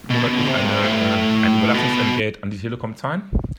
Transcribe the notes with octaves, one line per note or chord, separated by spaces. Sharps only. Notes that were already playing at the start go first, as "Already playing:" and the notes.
B2
C3
B2
D3
C3
G2
A2
B2